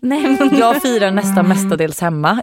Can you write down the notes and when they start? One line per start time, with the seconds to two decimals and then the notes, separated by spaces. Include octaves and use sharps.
0.17 G4
0.67 F#4
1.17 G3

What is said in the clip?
Nej men Jag firar nästan mestadels hemma.